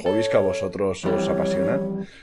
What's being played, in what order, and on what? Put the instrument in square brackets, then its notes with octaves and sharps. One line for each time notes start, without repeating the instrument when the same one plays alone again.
[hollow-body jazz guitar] A4 [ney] C#5
[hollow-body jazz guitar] F2 E3 G3 [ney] C#5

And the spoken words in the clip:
hobbies que a vosotros os apasionan